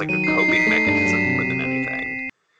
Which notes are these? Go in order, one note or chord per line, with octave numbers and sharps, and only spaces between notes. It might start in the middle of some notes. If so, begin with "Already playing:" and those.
Already playing: D#3
F#3 D#7
D#4 C7
C7
D#4 B6
D#7
A3 C7
G2 C7
D#7
F#3
E7
C3
C3
C4
C4
C4